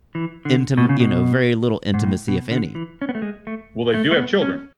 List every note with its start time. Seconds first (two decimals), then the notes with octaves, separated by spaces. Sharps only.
0.15 E3
0.45 D3
0.77 B2
0.89 C#3
1.00 B2
1.94 G#2
2.04 A2
2.28 B2
2.51 D3
2.75 E3
3.02 C#4
3.09 B3
3.15 A3
3.22 G#3
3.47 A3
3.94 A3
4.11 A3
4.17 B3
4.42 C#4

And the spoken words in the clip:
intimate you know very little intimacy if any Well, they do have children.